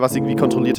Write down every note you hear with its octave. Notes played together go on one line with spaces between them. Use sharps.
C#2 A2
C#3 F#3 B3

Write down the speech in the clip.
was irgendwie kontrolliert